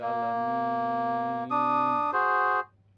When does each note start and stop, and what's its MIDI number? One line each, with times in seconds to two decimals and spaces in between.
0.01 1.44 58
1.51 2.11 62
1.51 2.11 87
2.13 2.60 66
2.13 2.60 68
2.13 2.60 72